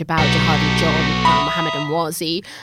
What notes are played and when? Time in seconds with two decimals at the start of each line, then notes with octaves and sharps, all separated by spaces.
0.18 B1 D#4 F#4 G4 A4
1.25 E5 A#5 B5 D#6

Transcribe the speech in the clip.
about Jihadi John, uh, Mohammed Emwazi,